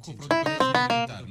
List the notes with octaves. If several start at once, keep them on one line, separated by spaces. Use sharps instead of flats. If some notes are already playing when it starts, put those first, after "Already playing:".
E4
D#4
C4
B3
A#3